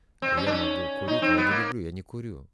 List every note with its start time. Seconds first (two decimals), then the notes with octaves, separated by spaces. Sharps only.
0.22 C4
0.37 C#4
0.47 D4
0.52 C#4
1.08 D#4
1.22 C4
1.37 B3
1.51 A#3